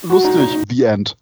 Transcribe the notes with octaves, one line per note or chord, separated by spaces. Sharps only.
F#4
D#4
D#4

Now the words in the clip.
lustig, the end.